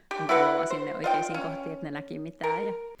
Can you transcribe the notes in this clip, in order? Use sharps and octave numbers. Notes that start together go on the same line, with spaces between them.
G4
E4 F#4 B4 F#5
C5
F4 D#5 G5
C#4
A#4